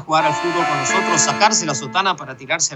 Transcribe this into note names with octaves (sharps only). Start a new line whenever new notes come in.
D4 E4 F4 A5
F#5 E6
A3 G#6 C7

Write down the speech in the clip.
jugar al fútbol con nosotros, sacarse la sotana para tirarse